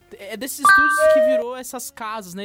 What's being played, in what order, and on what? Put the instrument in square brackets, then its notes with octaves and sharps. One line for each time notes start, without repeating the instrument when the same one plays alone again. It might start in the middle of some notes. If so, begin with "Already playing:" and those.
[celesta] D6 G6
[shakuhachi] D#5